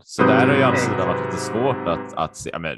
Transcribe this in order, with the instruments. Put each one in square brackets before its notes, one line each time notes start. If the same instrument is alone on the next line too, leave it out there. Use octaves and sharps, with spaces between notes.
[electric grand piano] G#2 C3 F#3 B4 D#6 G6